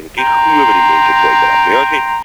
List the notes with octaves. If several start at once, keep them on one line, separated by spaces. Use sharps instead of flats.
G5 A#5 C6